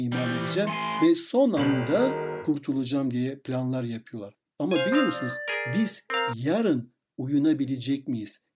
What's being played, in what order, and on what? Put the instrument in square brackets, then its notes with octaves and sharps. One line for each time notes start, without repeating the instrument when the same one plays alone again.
[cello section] E3 [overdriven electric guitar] G3 C5
[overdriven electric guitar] A3 G#5 [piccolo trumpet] C6
[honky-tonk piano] G1 F#7 [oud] B2 G3
[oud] D#3 [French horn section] F#4 G#4 A#4
[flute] C5 [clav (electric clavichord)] F5 G#5
[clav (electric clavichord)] F3 C4 F5
[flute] D5
[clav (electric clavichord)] G#4 A#4
[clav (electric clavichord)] C4 F5 [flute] A#4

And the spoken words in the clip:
iman edeceğim ve son anda kurtulacağım diye planlar yapıyorlar. Ama biliyor musunuz biz yarın uyunabilecek miyiz?